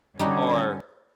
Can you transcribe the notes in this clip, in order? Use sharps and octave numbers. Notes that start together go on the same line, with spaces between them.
D3 G3 C#4 D#4 F#4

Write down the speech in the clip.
are